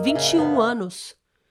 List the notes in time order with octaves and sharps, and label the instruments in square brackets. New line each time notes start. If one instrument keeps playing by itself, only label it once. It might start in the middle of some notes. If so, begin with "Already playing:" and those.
Already playing: [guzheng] A#3 [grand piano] D#5
[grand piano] E5
[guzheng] C#3
[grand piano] F5
[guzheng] B3 [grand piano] F5
[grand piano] E5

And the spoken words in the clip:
21 anos